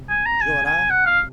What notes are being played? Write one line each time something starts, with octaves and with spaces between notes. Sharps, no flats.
G#5
A#5
G#5
G#5
F#5
F5